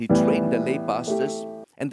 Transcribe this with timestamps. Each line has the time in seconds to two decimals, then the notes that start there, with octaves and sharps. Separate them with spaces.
0.09 A2 E3 G3 B3
1.07 A3 E4 G4